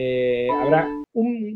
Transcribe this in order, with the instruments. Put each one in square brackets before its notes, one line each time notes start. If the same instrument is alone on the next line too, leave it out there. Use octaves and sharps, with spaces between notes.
[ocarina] D4 [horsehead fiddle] A4 [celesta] B5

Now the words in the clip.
habrá un,